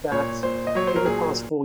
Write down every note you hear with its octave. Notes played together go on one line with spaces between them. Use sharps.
A#2 C#5
A#2 C5
D#5
F#3 C#5
C5
A#4
A#2 G#4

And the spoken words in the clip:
that in the past four